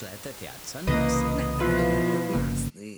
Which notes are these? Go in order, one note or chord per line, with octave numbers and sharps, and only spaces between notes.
C2 C#3 E3 A#3 B4 D#5 D#6
B2 F3 E4 F4 B4
G1 C#3 A#3